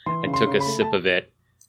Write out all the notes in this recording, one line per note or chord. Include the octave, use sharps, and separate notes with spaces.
E3 C6
C#3
C6
C#3
B5
A3
A5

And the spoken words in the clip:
I took a sip of it,